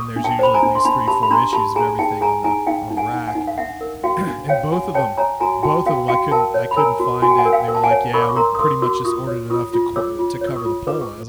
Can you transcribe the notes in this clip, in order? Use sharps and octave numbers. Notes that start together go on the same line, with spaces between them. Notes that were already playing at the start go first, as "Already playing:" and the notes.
Already playing: C#6 D#6
D4
G5 A5
C5 B5
G#5 A#5
D4
C6
D4 A5 B5
G4 A5 B5
B5
D4 A#5 C6
G4 A5 B5
G#4 G#5 A#5
D#4 G5 A5
G#4 G#5 A#5
D#4 G#5 A#5
D#4 F5 G5
D#4
F#5 G#5
D#4
F#5 G#5
D#4
F5
D4 E5 F#5
A#4
F#4 F5 G5
D4
C#5 F5 G5
F#4 F#5 G#5
C#5 G5 A5
C#5 G#5 A#5
F#4 G#5 A#5
F#4 G5 A5
F#4 F5 G5
F#4 F5 G5
A#4 G5 A5
C#5
B5
A#4 G#5 A#5
F#4
F#4 G#5
G5
F#5 G#5
A#4
F5 G5
A#4
A5
F#5 G#5
C#5
A#4 B5 C#6
D6
C#6
A#4 A#5 C6
D#6
A#4 C6 D6
F#4 D6 E6
F4 C#6 D#6
C#5
F4 C#6 D#6
F4
C#5 D6 E6
F4
C#5
E6
C#6 D#6
F4
B4 D6
C#6